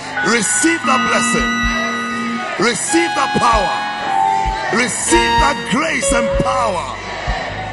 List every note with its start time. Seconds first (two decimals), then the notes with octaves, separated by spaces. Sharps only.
0.17 F#6
0.84 A#3 D#6 B6 E7
2.87 F#5 G#5
3.41 E5
4.02 G5 A5
5.07 A#3 A#5
6.02 C#5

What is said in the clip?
Receive that blessing. Receive that power. Receive that grace and power.